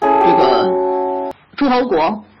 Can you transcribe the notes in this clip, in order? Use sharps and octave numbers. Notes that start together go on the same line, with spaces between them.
A3 C#4 E4 G#4
G4
F#4